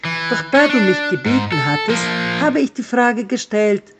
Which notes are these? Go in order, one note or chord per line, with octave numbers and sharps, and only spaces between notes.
E3
C#4 C#5
D4
G#2
A4
F3 A#3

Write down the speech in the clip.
Doch da du mich gebeten hattest, habe ich die Frage gestellt,